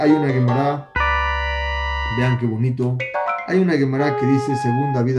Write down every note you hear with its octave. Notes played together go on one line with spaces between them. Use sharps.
G4 A#4
B3 D5
G4 A4 C#5
C#2 B4 D5 A#5 B5
C5 B6 C#7 D#7 F7
D5 F#5 G#5 A#5 C#6 F#6
F5 C6 E6 F#6 D7
C7
G#4
G#5